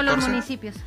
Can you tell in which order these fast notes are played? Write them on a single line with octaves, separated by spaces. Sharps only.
A#4 D4 C#4 B4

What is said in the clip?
En todos los municipios.